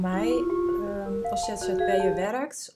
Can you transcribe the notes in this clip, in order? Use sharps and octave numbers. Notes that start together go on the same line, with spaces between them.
E4 G4
F4 G4
G4
C5
C5
A#4
F5
A5
F#4 D5
G#4 F5
G4
A5